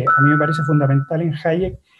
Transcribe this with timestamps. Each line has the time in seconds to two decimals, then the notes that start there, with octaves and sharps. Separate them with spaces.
0.07 E6 F#6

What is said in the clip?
a mí me parece fundamental en Hayek